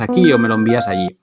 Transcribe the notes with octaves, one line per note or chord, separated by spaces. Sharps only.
B3
G6
F5